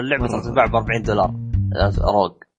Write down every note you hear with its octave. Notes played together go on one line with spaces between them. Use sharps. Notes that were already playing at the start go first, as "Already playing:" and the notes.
E3
B2
A1
B2
A1
A#2
G2
G2
E1